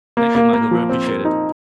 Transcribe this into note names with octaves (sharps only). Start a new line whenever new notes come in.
A#3
A#3
A#3
F3
C4
A#4
D#4